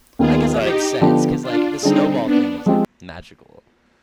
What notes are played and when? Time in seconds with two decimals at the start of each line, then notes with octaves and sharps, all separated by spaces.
0.19 D#2 D#3 B3 F4 G#4
0.60 D#4 G4
1.01 D3 F3 B3 D4 G4
1.42 D4 F4
1.83 D3 G3 C4 D4 D#4 G#4
2.24 B3 D4
2.66 F3 G#3 C4 G4